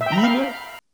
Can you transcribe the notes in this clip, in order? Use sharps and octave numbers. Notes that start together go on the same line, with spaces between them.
E5
G5
A#5
B5
F5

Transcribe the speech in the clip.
Bilha,